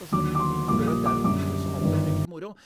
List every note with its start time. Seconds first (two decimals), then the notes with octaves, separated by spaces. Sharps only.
0.12 D#2 D3 F#3 D6
0.35 D6
0.40 C6
0.68 A#1 A#2 G3 A#3 D6
0.87 D#6
1.06 D6
1.24 F#2 D3 G3 D6
1.81 G1 G2 D#3